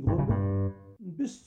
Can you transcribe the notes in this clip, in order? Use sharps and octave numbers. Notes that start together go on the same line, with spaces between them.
G2
C#3
G2